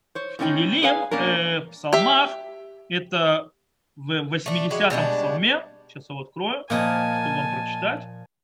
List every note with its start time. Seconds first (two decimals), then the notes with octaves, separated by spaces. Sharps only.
0.15 C5 C#5
0.39 A2 C3 C#4 D#4 G5
0.82 G#4 B4 F5 G#5
1.11 B2 A#3 C#4 D4 A#4
1.93 G4 E5
4.46 A3 D4
4.71 G#3 E4 F#4 G4
4.90 B2 G3 G#3 D4
6.70 A#2 F3 A#3 D#4 G#5 A5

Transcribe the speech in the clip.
В Тигелим, э, в псалмах, это в 80-м псалме, сейчас его открою, чтобы вам прочитать,